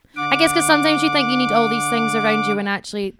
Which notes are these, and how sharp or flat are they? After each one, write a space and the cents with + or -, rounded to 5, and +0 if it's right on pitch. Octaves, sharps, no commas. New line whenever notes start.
D3 +0 F#5 -30 D6 +0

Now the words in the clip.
I guess because sometimes you think you need all these things around you, and actually